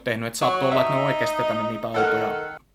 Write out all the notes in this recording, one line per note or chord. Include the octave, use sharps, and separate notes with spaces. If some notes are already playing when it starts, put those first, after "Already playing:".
F#3 C#6
D#4 E5
D#3 A4 F#5 F6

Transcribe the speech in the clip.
tehnyt, että saattoi olla, että ne on oikeasti vetänyt niitä autoja